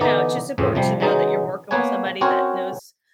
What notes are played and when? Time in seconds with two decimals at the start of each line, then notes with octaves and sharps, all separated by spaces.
0.01 D3 E3 B3 D#4 D5 A#5
0.58 F2 A2 C#3 E3
0.75 C3 F3 G3
1.00 C#3 E3 F#3 G#3 D#4
1.71 A#3 B3 B4 C#5 G#5
2.21 C4 C#4 F#4 A#4 C5 C#5